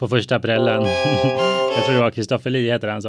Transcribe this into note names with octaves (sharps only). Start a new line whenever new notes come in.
C3
G4 G#5
C6 F6
C#4 A4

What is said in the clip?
på första aprellen. jag tror det var Kristoffer Lee heter han så.